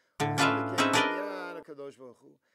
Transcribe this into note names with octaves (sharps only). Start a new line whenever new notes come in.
A2 D3
C#4 D4 F4 B4 E5 F5
C4 C#4 D#4 G#4 B4 E5
D4 G#4 A#4 B4 D5 D#5